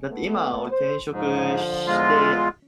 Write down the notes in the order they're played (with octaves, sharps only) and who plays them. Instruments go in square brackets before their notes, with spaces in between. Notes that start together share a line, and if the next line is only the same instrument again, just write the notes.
[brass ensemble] A3 B3
C5
[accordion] G#2 [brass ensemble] D3 F3
[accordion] E2 G#3 F4